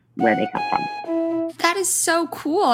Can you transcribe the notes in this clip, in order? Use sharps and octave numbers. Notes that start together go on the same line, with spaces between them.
F#5
G#5
E4